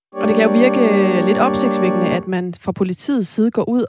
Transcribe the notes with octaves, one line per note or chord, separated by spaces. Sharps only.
G3 A#3 D4 G4 C#5 D5